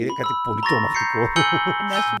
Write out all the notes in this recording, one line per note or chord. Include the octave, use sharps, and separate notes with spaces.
B5
B5 E6
A#5 C6 C#6 A6 A#6
A#5 G6 C7 C#7
G#5 E6 G6 C#7 F#7 G7
G#5 E6 G6 G7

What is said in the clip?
είναι κάτι πολύ τρομακτικό. Να σου